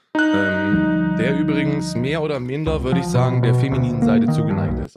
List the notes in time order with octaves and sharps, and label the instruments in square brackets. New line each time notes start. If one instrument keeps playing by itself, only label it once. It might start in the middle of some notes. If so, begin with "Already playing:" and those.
[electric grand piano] D#4 F#6
[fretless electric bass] D2 F3 G3
[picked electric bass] C#2
F3
B2
B2
D2
A#3
D#3
G2
B1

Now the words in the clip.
Ähm, der übrigens mehr oder minder, würde ich sagen, der femininen Seite zugeneigt ist.